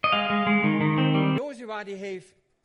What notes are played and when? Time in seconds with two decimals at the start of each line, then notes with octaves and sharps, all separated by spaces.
0.04 D#5
0.12 G#3 F5
0.30 G#3
0.47 G#3
0.64 D#3
0.81 D#3
0.98 C4
1.14 G3